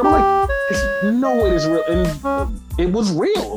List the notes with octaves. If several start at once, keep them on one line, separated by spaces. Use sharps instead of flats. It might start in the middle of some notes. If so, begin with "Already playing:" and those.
G4
C#5
D#5
C#4